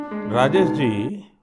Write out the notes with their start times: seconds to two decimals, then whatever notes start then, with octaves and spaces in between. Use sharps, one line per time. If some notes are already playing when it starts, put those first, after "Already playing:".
Already playing: D4
0.11 G#3
0.34 B2
0.54 B2 D#4
0.76 D4